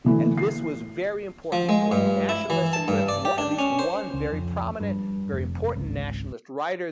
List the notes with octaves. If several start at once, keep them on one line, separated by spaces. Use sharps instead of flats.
D3 E3 A3
C7
F3
G#3
G2
E4
E3
A5
G2
D5
G4
D4
C#4
C5
C#2
F2
G2
F1
G#1 C#2